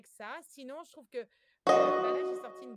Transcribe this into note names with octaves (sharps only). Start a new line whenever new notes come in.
F#4 D#5